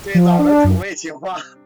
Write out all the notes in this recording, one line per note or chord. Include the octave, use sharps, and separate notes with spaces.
F3
D4
F#2